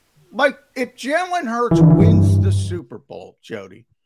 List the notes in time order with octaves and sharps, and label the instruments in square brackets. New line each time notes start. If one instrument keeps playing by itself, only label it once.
[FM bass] E3
D3
E3
G2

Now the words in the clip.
like if Jalen Hurts wins the Super Bowl, Jody,